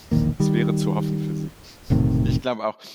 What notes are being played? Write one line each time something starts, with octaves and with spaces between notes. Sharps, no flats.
E1 A#1 D#3 A#3
D#3 G3
E1 A2 C3 D#3